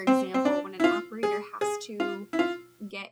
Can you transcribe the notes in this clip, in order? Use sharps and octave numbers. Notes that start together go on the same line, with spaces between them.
C4
C4
D4
E4
F4
G#4
G#4
F4
E4
F4